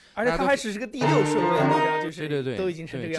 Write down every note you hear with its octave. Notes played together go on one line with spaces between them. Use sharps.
D3 A4 A#4
F3
F2 D3 F#3
D#4 A#4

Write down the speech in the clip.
而且他还只是个第六顺位，你知道，就是对对对，都已经是这个样子了。